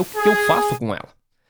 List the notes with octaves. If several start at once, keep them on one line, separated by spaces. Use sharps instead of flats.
G#4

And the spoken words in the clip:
o que, que eu faço com ela.